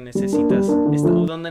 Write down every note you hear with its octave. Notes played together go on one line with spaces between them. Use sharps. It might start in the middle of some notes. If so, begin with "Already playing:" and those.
G3
A#3 D4
G3
A#3 D4
D3
F3 A3 D4 F4